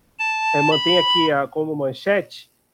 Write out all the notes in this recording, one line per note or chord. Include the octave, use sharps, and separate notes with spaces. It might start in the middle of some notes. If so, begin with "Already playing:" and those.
A5
B5